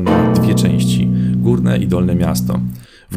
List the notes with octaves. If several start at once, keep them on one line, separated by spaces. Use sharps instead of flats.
B1 A3 A#3 D#4 A4 B4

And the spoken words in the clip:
na dwie części, górne i dolne miasto. W